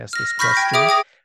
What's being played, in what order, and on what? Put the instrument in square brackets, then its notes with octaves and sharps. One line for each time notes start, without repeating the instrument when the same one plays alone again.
[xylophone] F6 A#6
B5 C#6 F6 G6 A#6 B6
G5 G#6
G#4 E5 G5 D6 D#6 D7
G5 D#6 A#6